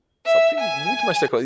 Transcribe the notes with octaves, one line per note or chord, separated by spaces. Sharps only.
E5
G#5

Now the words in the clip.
só tem muito mais teclado.